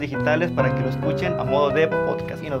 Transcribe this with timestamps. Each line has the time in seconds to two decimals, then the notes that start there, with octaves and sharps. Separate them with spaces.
0.14 B2 B4
0.59 C#2 C5
1.03 G3 C#5
1.25 D#5
1.47 G3 E5
1.70 D#5
1.91 E3 B4